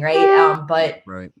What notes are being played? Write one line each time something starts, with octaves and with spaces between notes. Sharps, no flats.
G4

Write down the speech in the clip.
Right. Um, but right.